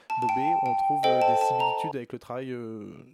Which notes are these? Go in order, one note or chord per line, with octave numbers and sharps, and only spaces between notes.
A5
A5
G5
G5
A4 C5 D#5 G5
A5
A5
A#5